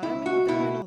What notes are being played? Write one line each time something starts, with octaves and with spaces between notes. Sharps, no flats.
C#2 E4
F#4
B2 E4